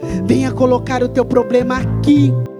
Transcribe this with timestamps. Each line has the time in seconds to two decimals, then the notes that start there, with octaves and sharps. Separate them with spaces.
0.09 G2 F#3
0.29 A1
1.60 C#3 G3
1.77 A1 C#4
2.16 B2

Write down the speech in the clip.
Venha colocar o teu problema aqui.